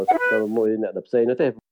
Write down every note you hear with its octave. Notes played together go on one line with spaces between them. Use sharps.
F#5
E4
B4